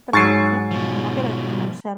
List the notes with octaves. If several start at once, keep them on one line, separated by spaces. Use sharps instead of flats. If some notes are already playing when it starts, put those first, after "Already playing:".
G#2 F#3 C#6 A6 C7
B2 F3